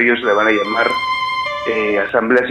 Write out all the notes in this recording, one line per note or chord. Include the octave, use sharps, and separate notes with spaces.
D6
C6
D5